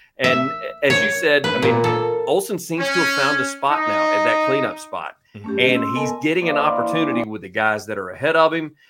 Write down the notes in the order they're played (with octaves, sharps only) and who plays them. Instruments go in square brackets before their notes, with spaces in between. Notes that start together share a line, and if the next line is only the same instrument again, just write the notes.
[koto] E5
C#5
B4
A#2
A4
[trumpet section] C#4
D#4
[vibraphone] A3 C#4 G4
D#5
C6 E6
B3 A4 A#4 D#5 G#5 A5
[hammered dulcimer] A#3 C5 D5 D#5
E4 C5 D5 F5
E3
E3 G3 A#3 D4